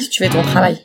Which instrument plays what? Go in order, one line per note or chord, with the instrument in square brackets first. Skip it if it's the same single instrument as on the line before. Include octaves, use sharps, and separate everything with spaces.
[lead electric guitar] B2
[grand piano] F#2 A2 [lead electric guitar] C#3
[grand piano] B2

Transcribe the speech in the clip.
Si tu fais ton travail.